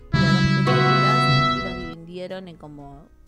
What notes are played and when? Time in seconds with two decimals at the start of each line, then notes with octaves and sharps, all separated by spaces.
0.14 C#3 F#3 G3 E4
0.67 B3 F4 F#4 E5